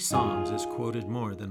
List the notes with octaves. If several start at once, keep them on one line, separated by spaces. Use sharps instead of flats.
D#4 F4 G#4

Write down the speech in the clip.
Psalms is quoted more than